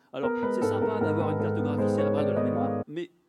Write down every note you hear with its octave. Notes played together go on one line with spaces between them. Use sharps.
B3 A#4
G#3 B4
G#2 A4
G#2 A#4
G#2 A#4
D#3 B4
G#2 A4
B3
G#3 C5
B3 C#5
D#3 D5
B3 D#5
B3 F5